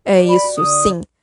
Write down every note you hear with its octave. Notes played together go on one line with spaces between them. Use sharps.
G4 D5
B5
F#4
D3 D4 D#6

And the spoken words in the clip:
É isso, sim.